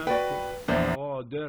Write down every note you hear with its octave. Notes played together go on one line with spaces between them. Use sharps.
F#4 B4 D5 G5
A#1 E2 D4 C5 D5 E5